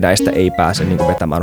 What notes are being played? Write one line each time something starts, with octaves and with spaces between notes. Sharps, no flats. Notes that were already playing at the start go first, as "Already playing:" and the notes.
C#4 A#4
F5
B6
D3 E3 F3 A3 B4
C5 C#5 E5 F#5 G#5 B5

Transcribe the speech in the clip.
näistä ei pääse niin kuin vetämään